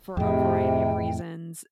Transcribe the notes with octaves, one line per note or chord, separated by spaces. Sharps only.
F2 A2 C3 G#4 D#5 G5 B5